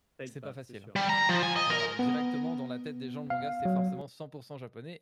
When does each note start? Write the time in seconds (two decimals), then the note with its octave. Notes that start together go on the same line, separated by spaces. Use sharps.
0.96 G3
1.10 A#5
1.29 F3
1.43 G#5
1.56 D#5
1.70 A#4
1.99 B3
3.30 F5
3.65 F#3